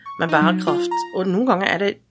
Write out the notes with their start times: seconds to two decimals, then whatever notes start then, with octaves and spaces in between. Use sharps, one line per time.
0.06 C#6
0.29 D#4
0.41 F#3
0.67 F4
0.91 A#5